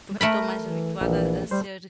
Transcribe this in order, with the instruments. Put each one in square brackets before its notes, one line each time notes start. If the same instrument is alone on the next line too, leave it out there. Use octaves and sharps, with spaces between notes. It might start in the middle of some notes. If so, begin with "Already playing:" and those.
[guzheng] A3 A#4 B5
[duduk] E3
[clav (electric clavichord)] A#1 [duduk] E3
[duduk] G3 [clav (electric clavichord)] C5